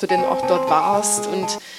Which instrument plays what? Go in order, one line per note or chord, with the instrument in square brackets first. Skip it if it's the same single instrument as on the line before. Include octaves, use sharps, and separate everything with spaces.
[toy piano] G#5
[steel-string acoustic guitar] C4
[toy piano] A5
[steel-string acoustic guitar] C4 [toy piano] A5
[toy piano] C6
[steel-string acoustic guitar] A4 [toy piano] A5
[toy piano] G#5
[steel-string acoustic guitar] G#3
G#4
[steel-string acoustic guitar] G#3 [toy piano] A5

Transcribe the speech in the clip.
du denn auch dort warst und